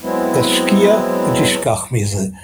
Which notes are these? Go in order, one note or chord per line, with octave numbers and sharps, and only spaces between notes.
F#3 G#3 B3 C4 E4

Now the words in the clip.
תשקיע ותשכח מזה.